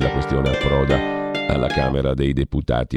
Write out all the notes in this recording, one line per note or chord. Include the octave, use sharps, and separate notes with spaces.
D3 G3 D4 A#4
D5
C5
D5
D3 G3 D4 D#5
F5
G#5
D3